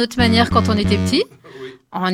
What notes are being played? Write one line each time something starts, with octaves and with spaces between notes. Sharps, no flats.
F#2
F#2
F#2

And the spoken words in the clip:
autre manière quand on était petit. On